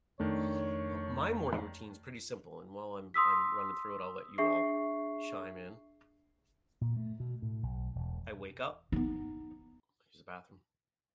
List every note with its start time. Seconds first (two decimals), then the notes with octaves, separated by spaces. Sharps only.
0.20 F2 D#3 A3 D4 C#5
3.14 C6 D#6 E6 B6
4.38 D4 G#4 E5 C#6 C7
6.81 A#2
6.97 A3
7.20 B2
7.42 A2
7.63 B1
7.95 E1
8.92 B3 D#4